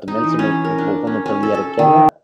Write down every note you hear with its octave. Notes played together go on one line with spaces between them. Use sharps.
D#4
E3
C#4
A#4
D4
C#4
C#4
A4
A4
D#3